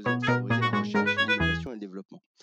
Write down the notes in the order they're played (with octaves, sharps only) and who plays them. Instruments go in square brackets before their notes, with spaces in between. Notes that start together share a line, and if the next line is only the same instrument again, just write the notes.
[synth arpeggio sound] B2 B3 [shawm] C#5
[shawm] G#4
[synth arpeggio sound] B2 B3 [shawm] A#4
[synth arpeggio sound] A#2 A#3 [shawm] G#4
[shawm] F#4
[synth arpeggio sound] G#2 G#3 [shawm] F#4
[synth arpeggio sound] G#2 G#3 [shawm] A#4
[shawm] B4
C#5
B4
[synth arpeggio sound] E2 E3 [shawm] G#4